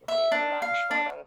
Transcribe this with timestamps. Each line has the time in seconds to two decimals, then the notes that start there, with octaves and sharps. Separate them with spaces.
0.08 E5
0.32 D4
0.62 F5
0.91 D4